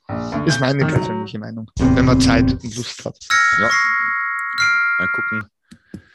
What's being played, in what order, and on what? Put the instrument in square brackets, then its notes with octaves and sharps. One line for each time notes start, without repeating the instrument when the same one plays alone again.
[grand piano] A#1
D2
G6
D#3
F#3
[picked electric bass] D1 E2 C3
[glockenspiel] E6 F6 G#6 A#6 C#7
C#6 A#6 C7
F6 C7 D7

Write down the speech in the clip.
Ist meine persönliche Meinung, wenn man Zeit und Lust hat. ja. Mal gucken.